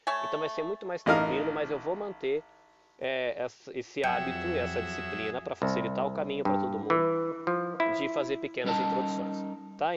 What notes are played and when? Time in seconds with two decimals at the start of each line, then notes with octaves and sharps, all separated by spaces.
0.07 A3 C#5 E5 G#5
1.06 A1 D#4 A#4 F5
4.04 F2 F#3 G#4 E5 G5 G6 C#7
5.62 C2
6.45 G2
6.90 E3
7.47 F3
7.80 E4
8.64 G3 C#4 D#4 A#4 A5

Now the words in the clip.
Então vai ser muito mais tranquilo, mas eu vou manter é, esse hábito e essa disciplina para facilitar o caminho para todo mundo de fazer pequenas introduções. Tá?